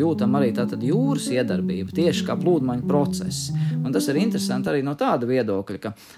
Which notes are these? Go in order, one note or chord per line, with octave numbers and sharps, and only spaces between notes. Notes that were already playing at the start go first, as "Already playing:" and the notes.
Already playing: G#2
G#3
C#4
F3
D#3
A3
C#4
F#3
F#2
F#3
A3
D3
E2
F#3
E2
C#3
D#3
B3
D4
G3
G3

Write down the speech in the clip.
jūtama arī tātad jūras iedarbība tieši kā plūdmaiņa process. Un tas ir interesanti arī no tāda viedokļa, ka,